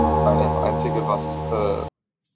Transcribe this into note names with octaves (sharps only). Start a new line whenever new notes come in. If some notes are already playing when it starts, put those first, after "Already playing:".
Already playing: D#2 G#5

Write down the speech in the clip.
Weil das Einzige, was äh,